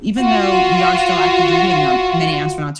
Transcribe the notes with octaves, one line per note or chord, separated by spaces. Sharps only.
F4 F#4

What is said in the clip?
even though we are still active duty and there are many astronauts